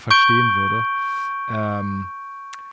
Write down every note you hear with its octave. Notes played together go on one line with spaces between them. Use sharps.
C#6 G6 D7 G7